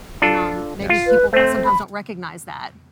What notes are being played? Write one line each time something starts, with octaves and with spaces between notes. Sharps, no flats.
D4 F4 A4
F4
B4
A3 C4 C5
B5